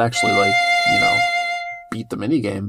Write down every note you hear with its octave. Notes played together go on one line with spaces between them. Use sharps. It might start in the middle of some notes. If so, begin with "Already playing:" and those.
F5 C7